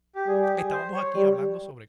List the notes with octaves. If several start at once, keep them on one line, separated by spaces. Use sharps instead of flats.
G4
G3 G#4
G4
G#4
C5
C#5
G3